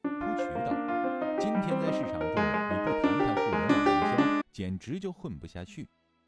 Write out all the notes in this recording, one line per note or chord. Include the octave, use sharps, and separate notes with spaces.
D4
F4
C5
A#3
D4
F4
C4
D#4
G4
G3
C4
D#4
D#4
A#4
G#3
G#3
D#4
A#4
D4
G4
A#4
G#3
D4
G4
G#3
D4